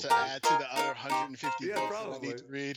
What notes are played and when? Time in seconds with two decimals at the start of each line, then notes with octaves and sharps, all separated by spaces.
0.10 G4 A#4 F5 A#5
0.43 F4 A#4 D#5 G#5
0.76 D#4 A#4 F5
1.10 D#4 G4 C5
1.43 C5 F5 A#5
1.76 D#4 G#4 C5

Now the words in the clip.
to add to the other 150 Yeah, books that I need to read.